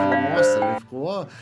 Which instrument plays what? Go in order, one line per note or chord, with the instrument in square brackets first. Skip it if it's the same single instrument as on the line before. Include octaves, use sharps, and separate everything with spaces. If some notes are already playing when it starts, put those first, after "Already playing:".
Already playing: [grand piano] G2
[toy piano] D5 F5
C5
G5